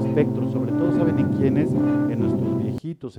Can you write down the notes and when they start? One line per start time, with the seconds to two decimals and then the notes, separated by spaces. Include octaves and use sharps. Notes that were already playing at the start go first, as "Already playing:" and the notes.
Already playing: A2 C3
0.14 B3
0.37 C4
0.52 C4
0.67 D4
0.83 B2 D3
0.94 A2 C3
1.06 G2 B2
1.19 G2
1.28 A2
1.40 G2 B2
1.52 A2 C3
1.62 B2 D3
1.74 A2 C3 D4
2.19 G2 B2 E4
2.31 A2 C3
2.42 E4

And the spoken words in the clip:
espectro, sobre todo saben en quiénes, en nuestros viejitos,